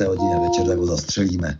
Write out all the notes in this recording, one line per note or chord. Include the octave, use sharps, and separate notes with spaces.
F4 F5 A#5
F4
F4
F4